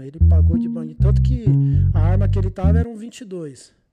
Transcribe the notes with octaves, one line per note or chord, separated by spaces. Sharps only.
E2
A#3
C2
C#3
F#1
G1
E2